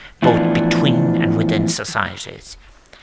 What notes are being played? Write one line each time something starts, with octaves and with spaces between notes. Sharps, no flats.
A2 E3 F3 B3 D4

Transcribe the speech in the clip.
both between and within societies.